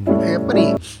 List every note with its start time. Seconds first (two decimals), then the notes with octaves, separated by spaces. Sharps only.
0.07 A2 G3 C#4 E4
0.52 A2 G3 C#4 E4